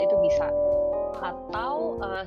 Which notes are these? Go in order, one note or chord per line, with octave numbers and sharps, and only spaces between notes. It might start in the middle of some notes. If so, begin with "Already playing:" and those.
Already playing: G3 B3 E4 D5
A3
D4
F#3
G#3 D#5
C4
F3
A#3